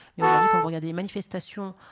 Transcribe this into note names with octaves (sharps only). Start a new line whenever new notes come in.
B3 F#4 A4